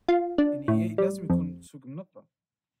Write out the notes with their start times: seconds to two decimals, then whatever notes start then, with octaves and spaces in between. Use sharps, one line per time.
0.08 F4
0.38 D4
0.68 A2
0.98 G3
1.30 F2